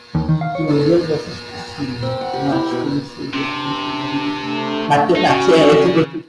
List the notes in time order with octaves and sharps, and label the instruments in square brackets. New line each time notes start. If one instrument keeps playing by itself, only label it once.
[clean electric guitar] D#2
D#3
F5
C#5
A4
[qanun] C4
F#5
G4
E4
B2
[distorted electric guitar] C3 [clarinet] D4
[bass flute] A3
[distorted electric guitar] D#4
[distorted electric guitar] C#3 [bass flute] C#4 [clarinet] F#4